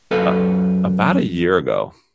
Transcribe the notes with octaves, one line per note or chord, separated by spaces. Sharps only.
F#2 A4 B4 F5